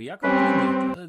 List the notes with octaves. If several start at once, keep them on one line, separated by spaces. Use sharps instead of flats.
G3 C4 C#4 B4